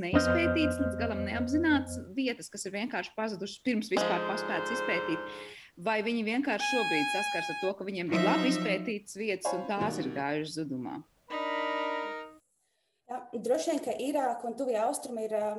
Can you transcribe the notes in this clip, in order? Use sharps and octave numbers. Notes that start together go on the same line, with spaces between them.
F2 B3 C5 D#5 F6 G6
G#2 D3 F3 G#3 C5
G#5
F3 F#3 D#4 E5
C5 C#5 F5 G#5 A5 B5
B1 B2 D#3 G3 A#3
D4 D#4 A#4 B5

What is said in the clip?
neizpētītas, līdz galam neapzinātas vietas, kas ir vienkārši pazudušas pirms vispār paspētas izpētīt. Vai viņi vienkārši šobrīd saskars ar to, ka viņiem bija labi izpētītas vietas, un tās ir gājušas zudumā? Ja, droši vien, ka Irāka un Tuvija Austrumi ir